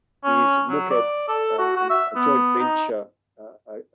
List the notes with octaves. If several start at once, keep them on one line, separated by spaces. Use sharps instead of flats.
C#4
F#3
D5
A4
F#4
F#4
E5
B3
D#4